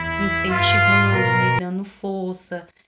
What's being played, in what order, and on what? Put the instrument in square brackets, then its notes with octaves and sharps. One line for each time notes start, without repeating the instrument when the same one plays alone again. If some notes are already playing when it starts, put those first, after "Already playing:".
Already playing: [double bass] E2 [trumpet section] E4
[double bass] G2 [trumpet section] F4
[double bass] G#2
[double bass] B2 [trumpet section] A#4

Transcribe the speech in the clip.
me incentivando, me dando força,